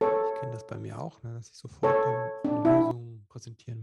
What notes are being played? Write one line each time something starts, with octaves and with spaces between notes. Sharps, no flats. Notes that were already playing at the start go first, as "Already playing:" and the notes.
A4 C#5
A4 C#5
D4
E4